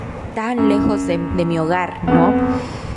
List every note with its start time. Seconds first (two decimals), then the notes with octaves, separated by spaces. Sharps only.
0.58 F#2
2.08 F2 B3